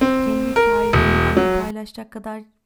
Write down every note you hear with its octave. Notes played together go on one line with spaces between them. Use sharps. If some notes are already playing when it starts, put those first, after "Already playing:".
C4
A#4
E1
F#3